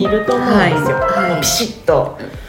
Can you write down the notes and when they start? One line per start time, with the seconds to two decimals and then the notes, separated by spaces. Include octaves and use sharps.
0.05 D#5
0.28 G4
0.71 A#4
0.86 C5
1.02 E5
1.17 F5